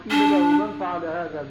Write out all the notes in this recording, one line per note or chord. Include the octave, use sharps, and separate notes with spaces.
D4